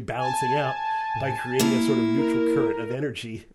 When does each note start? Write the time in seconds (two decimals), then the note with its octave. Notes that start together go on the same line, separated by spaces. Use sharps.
0.17 G#5 A5
1.59 A#3 E4
2.18 A#4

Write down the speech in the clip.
balancing out by mm-hmm. creating a sort of neutral current of energy